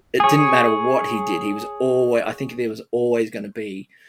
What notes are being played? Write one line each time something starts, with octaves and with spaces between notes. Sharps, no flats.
G#4 C#5